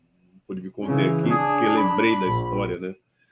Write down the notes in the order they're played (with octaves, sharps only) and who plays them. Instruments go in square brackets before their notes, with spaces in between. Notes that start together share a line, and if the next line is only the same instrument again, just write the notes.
[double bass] C#3 E3
[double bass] D4 [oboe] G#4
[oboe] B5
[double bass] A#1